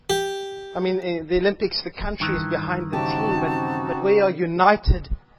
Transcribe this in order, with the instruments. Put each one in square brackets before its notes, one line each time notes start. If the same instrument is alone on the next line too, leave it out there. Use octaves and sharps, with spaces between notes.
[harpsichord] G4
[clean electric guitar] G2 D#3 E3
[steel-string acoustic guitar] C#3 G4 [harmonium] C4 D#4 F#4 [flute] A5